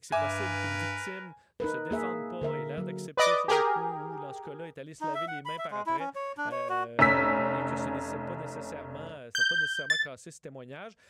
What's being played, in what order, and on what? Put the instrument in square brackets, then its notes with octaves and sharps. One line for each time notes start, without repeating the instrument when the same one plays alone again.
[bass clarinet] G2 [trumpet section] A#4 B4 [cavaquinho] E5 D6 [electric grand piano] G#5
[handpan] D#4 A#4 B4
A#3 G#4 E5
D3 A#4 E5
F#3
[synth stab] B4 D5 D#5 D6
G4 G#4 A#4
[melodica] D#4
E5
F#5
B5
E5
G#3
E4
C#4
C#5
D4
C#5
F#4
[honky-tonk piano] F1 C#4 E6 B6
[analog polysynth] G6
A6